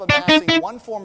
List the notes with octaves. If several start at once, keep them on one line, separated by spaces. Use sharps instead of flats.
D4
D#4
E4